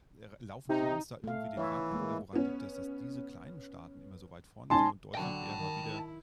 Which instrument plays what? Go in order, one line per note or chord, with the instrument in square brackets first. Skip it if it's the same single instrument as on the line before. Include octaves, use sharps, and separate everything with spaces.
[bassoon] C3 [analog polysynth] D#4
[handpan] A3 F5
[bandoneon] E3 [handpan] C#5 E5
[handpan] G#3 A#3 E4
[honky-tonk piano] B3 C#4
[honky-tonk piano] G#3 C#4 D#4 [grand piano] G#5 A5 C6
[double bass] D3 F#3 [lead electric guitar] G5 A5
[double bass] D#3
E4